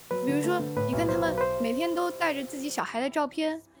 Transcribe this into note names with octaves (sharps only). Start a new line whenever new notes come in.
F#3 B4
D3
A3
D3
A2 B4
B1
F#3 C5
B1
B4
C5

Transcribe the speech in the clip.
比如说，你看他们每天都带着自己小孩的照片。